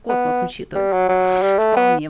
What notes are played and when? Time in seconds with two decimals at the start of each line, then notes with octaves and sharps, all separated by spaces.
0.09 B3
0.75 G3
0.92 F#3
1.08 F#3
1.42 G3
1.58 A3
1.76 B3